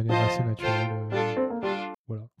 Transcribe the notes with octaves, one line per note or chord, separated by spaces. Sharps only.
F3 F4 C5 D#5 A5
F4 A4 C5 G5
G3 D4 F4 A4
C4
A#3
G3 D4 F4 A4